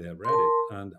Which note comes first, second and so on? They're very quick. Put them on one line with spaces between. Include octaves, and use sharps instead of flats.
C6 A#4 A5